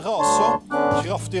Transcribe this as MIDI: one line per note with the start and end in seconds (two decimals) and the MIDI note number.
0.19 0.55 38
0.19 0.55 50
0.19 0.55 62
0.19 0.55 73
0.19 0.55 81
0.19 0.55 84
0.71 1.00 50
0.71 1.00 59
0.71 1.00 61
0.71 1.00 62
0.71 1.00 86
0.71 1.00 90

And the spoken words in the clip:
raser. Kraftig